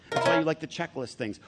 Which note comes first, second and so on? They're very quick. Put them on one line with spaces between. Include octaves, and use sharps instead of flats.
A#4 F4 E4 C#4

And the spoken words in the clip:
That's why you like the checklist things.